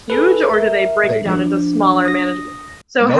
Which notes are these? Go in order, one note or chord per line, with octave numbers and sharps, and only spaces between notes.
G#4 A4 B4
A#4 E5
F3 D4
D#6 A#6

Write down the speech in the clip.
huge, or do they break They it down do. into smaller, manageable? So Nope.